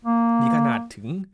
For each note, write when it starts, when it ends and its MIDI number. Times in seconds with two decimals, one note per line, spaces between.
0.05 0.85 58